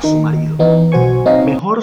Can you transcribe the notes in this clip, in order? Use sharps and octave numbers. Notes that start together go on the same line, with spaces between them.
D#3 D#4
E3 B3 D#4
B1 F#4 C5 G#5 C#6
C4 D#4 C#5 D#5 F5